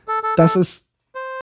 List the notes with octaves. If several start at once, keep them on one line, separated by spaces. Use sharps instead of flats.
A4
A4
A4
C5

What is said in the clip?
dass es